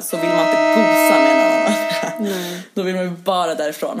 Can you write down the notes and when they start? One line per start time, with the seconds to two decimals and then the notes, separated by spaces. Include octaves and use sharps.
0.15 D#4 E5